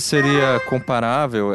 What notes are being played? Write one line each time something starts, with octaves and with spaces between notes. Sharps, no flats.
D#5
F4
G#4
G4
C5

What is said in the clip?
seria comparável